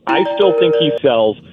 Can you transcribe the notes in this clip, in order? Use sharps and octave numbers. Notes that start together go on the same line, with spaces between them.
E4 G5 A#5
D5
A#4
A#4
D5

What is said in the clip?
I still think he sells,